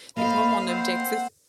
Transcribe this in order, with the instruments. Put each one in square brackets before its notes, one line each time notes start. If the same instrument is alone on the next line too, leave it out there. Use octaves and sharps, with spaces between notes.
[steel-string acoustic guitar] A#3 A4 D#5 [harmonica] C5 B5 [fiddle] F5
[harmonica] C4 C5 [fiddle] F#5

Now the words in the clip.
Fait que moi, mon objectif,